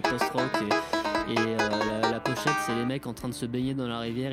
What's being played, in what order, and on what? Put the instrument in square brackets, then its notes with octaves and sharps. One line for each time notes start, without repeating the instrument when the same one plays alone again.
[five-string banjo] E3 E4 G#4
D#4 G4
G#3 D#4 E4
E4
E3 E4 G#4
E4
G#3 D#4
E4
E3 E4 G#4
G#4 B4
G#3 D#4
A#4 C#5
E3 G4 A#4
E4 G#4
G#3 D#4
D#4 G4
G#3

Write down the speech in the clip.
post-rock. Et, euh, la, pochette, c'est les mecs en train de se baigner dans la rivière.